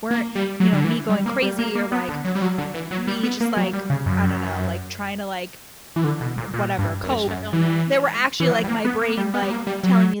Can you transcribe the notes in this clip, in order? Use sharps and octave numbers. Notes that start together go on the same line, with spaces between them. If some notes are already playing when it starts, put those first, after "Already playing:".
A#3
G3
F#3
D3
E3
G3
A#3
G3
A#3
A#3
B3
D3
F#3
G3
F#3
D3
E3
F#3
G3
B3
A#3
F#3
G3
C#3
F#2
E3
D3
B2
A#2
A#2
G2
F#2
F#2
E3
E3
F#3
G3
A#3
B3
A#3
G3
B3
G3
A#3
G3
F#3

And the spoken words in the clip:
weren't, you know, me going crazy or like me just like I don't know, like trying to like whatever cope. fulfillment. they were actually like my brain like telling me